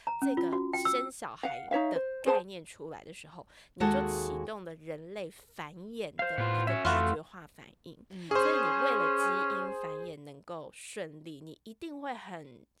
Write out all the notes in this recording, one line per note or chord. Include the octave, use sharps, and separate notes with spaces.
A#5
C#4
F4
F#4
G5
E6
F5 F#5
D#4 C#5 E5 F5
C5
G#4 C5 A5
D#2 G#3 F#4 G#4 A4 A5
C5 F5
A2 B3 F4
C#4 F#4 E5
F2 E3 A3 F4 F#4
C#4 G#4 C5